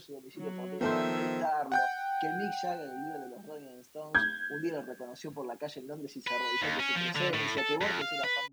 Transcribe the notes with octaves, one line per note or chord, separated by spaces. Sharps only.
F#3
D#3 F3 B3 A4 C5 E5
F#5 G5 G6
G6 G#6
B4
D#2
C#4
F3
D3
A2
A4
F2
F5
B4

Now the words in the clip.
su domicilio porteño para entrevistarlo, que Mick Jagger, el líder de los Rolling Stones, un día lo reconoció por la calle en Londres y se arrodilló ante su presencia, que Borges era fan